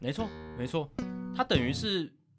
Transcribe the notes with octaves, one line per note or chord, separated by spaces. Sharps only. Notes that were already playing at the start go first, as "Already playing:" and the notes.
D#2
F#3 B3
F2 A#2 D3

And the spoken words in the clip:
没错，没错，他等于是